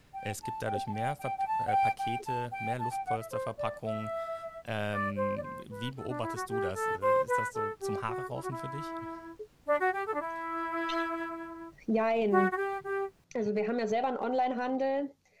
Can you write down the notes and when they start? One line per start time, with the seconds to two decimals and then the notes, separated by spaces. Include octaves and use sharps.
0.13 G5
0.40 A5
0.66 G5
0.86 A5
0.93 G5
1.19 G5
1.38 G5
1.47 A5
1.67 F#5
1.72 G5
1.99 G5
2.25 A5
2.52 G5
2.79 A5
2.92 G5
3.04 F#5
3.17 E5
3.31 C5
3.57 D5
3.84 E5
4.91 D5
5.16 C5
5.36 D5
5.42 C5
5.70 B4
5.96 A4
6.08 D4
6.23 E4
6.35 F#4
6.49 G4
6.75 A4
7.01 C5
7.28 B4
7.54 A4
7.81 G4
8.07 F#4
8.34 E4
8.42 F#4
8.50 E4
9.66 D4
9.80 F#4
9.93 G4
10.07 A4
10.13 D4
10.20 E4
12.32 F#4
12.51 F#4
12.58 G4
12.84 G4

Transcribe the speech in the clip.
Es gibt dadurch mehr Ver äh, Pakete, mehr Luftpolsterverpackungen. Ähm, wie beobachtest du das? Äh, ist das so zum Haare raufen für dich? Jein. Also wir haben ja selber einen Onlinehandel